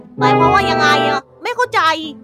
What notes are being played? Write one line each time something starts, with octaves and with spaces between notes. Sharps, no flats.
C3 D#3 G#4
B2 A3 A#3 E4 G4